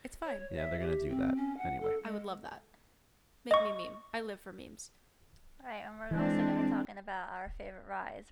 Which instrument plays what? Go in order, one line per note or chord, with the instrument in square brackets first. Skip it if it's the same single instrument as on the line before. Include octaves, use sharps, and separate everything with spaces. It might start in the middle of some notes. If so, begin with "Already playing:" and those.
[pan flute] C#5
E5
G4
C4
C#4
F#5
A4
G#3
[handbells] D#5 C#6
[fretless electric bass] E3 [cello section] G#3 C4 D4